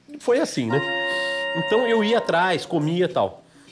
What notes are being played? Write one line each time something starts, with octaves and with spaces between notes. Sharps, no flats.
C#4 F4 A#5